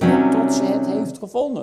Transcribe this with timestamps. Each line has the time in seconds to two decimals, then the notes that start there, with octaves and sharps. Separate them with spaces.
0.01 C3 D#3 F#3 G3 C#4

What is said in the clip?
en tot ze het heeft gevonden.